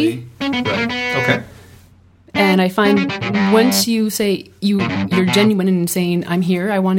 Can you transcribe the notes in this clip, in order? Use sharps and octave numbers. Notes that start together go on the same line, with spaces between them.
C#4
B3
B3
G3
A#3
B3
D4
C#4
C#4
G3
A#2
G2
A#2
F#2
G2
A#2
B2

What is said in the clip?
defensively. Right. Okay. And I find once you say you you're genuine in saying I'm here, I want